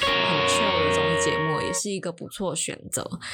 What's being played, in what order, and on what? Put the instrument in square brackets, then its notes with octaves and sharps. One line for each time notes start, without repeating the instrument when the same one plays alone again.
[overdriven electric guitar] A#4 C#5